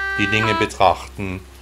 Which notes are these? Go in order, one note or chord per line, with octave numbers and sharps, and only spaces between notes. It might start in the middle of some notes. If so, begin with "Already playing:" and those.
Already playing: G4
G4
E4